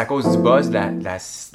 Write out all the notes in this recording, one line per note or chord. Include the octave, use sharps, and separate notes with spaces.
F3 A3 B3 E4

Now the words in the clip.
à cause du buzz de la, de la, de